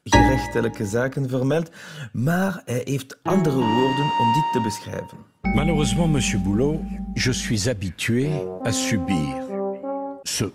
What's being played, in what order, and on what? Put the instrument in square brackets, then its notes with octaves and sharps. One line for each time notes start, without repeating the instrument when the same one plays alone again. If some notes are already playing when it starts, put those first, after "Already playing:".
[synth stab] A#1 G#2 D4 G#5 A#5 B6
[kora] E3 F#3
[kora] D4 [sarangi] A#5
[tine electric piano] G#1 F#3 G3 A3 G5 C#7
[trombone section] F#2
C4
C4
G3
C#4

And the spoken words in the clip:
gerechtelijke zaken vermeld, maar hij heeft andere woorden om dit te beschrijven. Malheureusement, monsieur Boulot, je suis habitué à subir ce